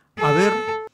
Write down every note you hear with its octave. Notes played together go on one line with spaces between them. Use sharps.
A4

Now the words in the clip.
a ver